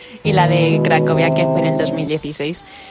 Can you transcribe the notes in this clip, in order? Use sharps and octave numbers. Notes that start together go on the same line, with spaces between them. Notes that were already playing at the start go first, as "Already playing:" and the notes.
A#2 D#3
E4
B2 G#3
C#4
C3 D#3
E4
G#3
C#4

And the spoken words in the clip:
y la de Cracovia que fue en el 2016.